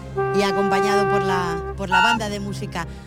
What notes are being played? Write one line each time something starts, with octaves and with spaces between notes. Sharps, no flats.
G4
A5 A#5 F6 F#6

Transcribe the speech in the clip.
y acompañado por la, por la banda de música